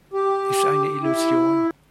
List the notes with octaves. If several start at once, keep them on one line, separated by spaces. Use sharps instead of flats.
G4
E4